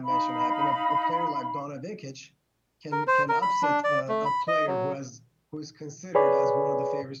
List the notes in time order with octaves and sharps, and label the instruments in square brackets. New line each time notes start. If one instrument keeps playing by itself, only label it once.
[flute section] D#4 F5 B5
[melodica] A#4
C5
A#4
B5
D4
D5
A3
B5
D#5
F#3
[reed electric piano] G#4 B4 C#5 D5 G#5 B5